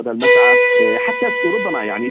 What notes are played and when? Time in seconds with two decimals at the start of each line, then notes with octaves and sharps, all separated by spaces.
0.21 B4
0.72 B4